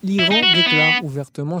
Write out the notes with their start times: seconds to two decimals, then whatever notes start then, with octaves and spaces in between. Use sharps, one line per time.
0.19 E4
0.31 D#4
0.42 F#4
0.54 E4
0.66 B3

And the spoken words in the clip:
L'Iran déclare ouvertement